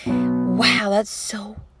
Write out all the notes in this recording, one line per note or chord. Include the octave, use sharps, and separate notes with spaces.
B2 F#3 B3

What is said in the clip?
Wow, that's so